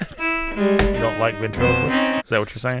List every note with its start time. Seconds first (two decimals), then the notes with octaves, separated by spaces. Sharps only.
0.19 E4
0.54 G3 G#3
0.95 D#4
1.55 F2 B2 C5
1.88 C4 C#4 D#4